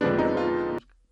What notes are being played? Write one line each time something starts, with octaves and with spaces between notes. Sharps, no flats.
F2 D3 F3 G#3 B3 D4
D#4
F4